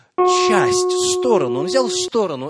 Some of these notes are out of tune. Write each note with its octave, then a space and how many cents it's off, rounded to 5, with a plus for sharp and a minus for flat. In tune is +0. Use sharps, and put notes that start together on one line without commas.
F#4 -30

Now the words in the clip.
часть, сторону, он взял сторону